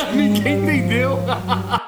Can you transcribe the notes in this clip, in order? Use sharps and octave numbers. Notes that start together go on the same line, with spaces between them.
G#2 G#3
G3
F3
G2 F#3